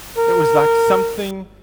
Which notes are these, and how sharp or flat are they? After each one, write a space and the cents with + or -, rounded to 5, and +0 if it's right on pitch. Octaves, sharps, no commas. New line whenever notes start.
A#4 -20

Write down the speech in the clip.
it was like something